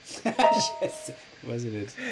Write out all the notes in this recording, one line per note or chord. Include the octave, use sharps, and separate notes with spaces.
D#5 E5 A#5